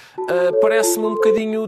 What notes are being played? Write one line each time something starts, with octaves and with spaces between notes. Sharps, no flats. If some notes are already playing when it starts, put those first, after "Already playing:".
F#4 A5
A4 C#5
F4 A5
C6
A4 C5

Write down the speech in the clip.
Uh, Parece-me um bocadinho